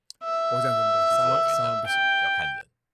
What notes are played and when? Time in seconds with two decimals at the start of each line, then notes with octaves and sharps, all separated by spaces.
0.24 E5
1.86 G5